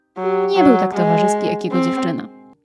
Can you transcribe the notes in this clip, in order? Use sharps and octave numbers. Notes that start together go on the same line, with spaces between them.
F#3
F#3
G#3
C4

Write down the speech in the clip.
Nie był tak towarzyski jak jego dziewczyna.